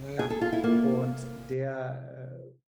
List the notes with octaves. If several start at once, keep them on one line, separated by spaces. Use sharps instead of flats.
G#4
A4
F4
E4
A#3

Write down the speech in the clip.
Ja. ja und der, äh,